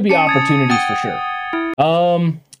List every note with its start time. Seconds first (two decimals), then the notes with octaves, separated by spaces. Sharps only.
0.09 C#4 A5 C#7 D#7
0.27 D#6 G#6 A6
0.70 F#5 G5 D#6 A6 G7
1.53 E4 G#6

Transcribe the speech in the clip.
be opportunities for sure. Um,